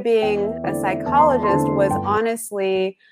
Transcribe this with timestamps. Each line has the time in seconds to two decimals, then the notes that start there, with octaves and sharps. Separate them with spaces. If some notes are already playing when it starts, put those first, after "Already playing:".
0.22 E2 G5
0.43 E5
0.64 D3 A3 C4 E4 D5
0.85 E5
1.06 E2 A5
1.18 C6
1.30 A5
1.43 C6
1.49 D3 A3 C4 E4 A5
1.91 G1 G5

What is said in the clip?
being a psychologist was honestly